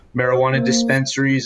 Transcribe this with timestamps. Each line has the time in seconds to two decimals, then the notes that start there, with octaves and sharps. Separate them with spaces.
0.21 C5
0.53 A#3